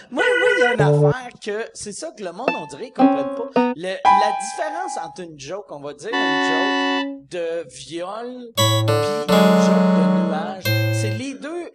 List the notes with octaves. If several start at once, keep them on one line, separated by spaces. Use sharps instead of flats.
B4
D3
A5
C4 C#4
B3 A#5
G5 G#5 B5
C#4 F#4 A5 B5
A2 C#5 B5
D3
D3 F#3 G#3
A2 C5